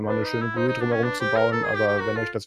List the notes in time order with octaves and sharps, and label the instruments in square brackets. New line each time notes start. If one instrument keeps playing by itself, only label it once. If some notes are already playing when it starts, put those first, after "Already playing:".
[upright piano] C5
[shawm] D4 [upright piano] B4
[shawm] D#4
E4
[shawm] D#4 [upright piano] C5
[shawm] D#4
D4
C#4
[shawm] D4 [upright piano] B4
[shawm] G4 [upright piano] C5
[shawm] A#4 [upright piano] B4
[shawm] A4 [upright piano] A#4
[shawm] G#4
G4
G4
[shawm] F#4 [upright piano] A#4
[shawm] F4 [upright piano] A4